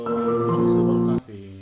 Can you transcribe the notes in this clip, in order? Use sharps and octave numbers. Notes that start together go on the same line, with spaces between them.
A#3 E6
A#2 D6
F3 C6